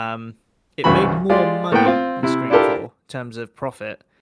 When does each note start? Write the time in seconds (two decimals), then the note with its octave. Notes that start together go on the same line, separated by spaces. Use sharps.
0.84 C2 G2 C#3 E3 F#4 B5
1.29 G#3 F4 G4 D5
1.72 A2 A#3 B3 F#5 G5
1.85 C4 F4
2.23 C3 E4
2.50 D4 E4 F4 G4 A4 A#4